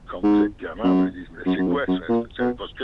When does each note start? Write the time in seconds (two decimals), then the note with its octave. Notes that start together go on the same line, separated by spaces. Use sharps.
0.23 G#2
0.84 F#2
1.46 F#2
1.58 F#2
1.67 F2
1.88 F#2
2.09 A#2
2.39 B2